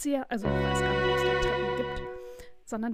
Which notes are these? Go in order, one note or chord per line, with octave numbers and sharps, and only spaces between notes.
C#2 F#4 B4 B5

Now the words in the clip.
sie ja, also ich weiß gar nicht, ob es da Treppen gibt, sondern